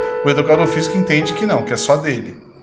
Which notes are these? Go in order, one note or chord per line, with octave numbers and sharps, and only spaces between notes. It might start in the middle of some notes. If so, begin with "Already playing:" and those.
Already playing: A4 B4
A4 B4
G#4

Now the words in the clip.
O educador físico entende que não, que é só dele.